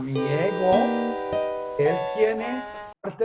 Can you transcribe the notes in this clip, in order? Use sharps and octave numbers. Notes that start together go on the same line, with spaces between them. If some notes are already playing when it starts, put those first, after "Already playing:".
D#4 G4 A4 B4
A#3 D5 F#5
D#5
C#5 F#5 A5
G#3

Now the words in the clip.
mi ego que él tiene parte